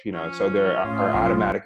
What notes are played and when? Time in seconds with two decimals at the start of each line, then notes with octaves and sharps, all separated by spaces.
0.14 F3 C#4
0.84 A2 C#4 F4 G#4 C6
1.14 B1 F3